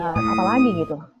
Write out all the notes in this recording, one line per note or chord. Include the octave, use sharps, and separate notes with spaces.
A2 D#6